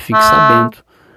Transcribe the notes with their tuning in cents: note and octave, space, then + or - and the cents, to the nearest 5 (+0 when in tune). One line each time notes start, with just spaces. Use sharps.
A3 -20